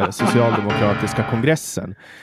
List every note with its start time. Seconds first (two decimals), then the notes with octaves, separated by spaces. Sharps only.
0.19 A#2 G#3 C4
0.70 A#1 D#2 C#3 A3 F7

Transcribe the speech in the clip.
eh, socialdemokratiska kongressen.